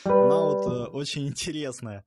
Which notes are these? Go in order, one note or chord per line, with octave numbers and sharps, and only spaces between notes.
G3 B4